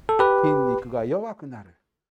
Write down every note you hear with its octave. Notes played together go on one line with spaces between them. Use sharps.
A4
G4 B4